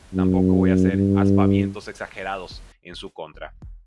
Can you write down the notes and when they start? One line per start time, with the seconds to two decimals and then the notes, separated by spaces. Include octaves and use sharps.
0.14 F#2
0.93 G2